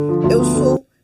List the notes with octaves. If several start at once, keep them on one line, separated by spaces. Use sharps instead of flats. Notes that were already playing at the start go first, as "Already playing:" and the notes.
Already playing: D3
F3
D2
B3
D3